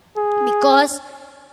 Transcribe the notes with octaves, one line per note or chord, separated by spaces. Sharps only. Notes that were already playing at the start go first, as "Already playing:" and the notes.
G#4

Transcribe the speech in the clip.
Because